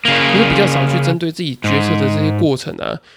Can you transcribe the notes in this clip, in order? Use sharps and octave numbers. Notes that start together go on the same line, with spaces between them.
C#3 A#3
G#2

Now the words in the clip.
可是比较少去针对自己决策的这些过程啊，